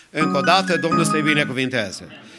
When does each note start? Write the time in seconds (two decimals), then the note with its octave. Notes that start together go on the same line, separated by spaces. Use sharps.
0.21 F#3 C#4 D#6
0.44 F#6
0.68 G#6
0.92 D#3 G#3 C#4 D#6
1.10 D#6
1.28 F#6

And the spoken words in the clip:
Încă o dată, Domnul să-i binecuvinteze.